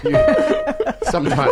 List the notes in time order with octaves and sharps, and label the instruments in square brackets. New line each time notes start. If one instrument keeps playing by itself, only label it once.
[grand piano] D#5